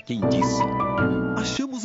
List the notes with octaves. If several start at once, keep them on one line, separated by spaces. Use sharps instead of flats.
C2 B2 A3 C4 D5
B5
B5
D6
B1 B2 A3 C4 F6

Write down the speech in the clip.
quem disse: Achamos